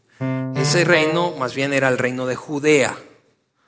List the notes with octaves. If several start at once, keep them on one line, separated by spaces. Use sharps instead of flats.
C3
D3
D#3